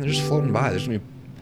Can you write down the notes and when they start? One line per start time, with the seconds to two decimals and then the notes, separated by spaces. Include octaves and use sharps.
0.05 D3 B3 G4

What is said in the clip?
They're just floating by. There's gonna be,